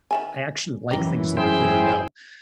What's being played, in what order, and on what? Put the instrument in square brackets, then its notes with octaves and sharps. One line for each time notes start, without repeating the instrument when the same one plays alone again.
[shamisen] D#3 E5 G#5
[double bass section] F#2 E3 [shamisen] D#4 G4
[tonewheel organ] E4 C5 G5 [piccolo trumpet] G#4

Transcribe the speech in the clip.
I actually like things that are bitter now.